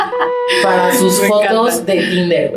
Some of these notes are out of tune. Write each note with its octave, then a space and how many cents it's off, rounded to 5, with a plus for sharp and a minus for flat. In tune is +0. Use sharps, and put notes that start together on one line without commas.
B4 -10